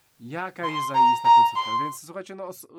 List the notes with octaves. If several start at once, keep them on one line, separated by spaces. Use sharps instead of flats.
C6
A#5
A#5
C6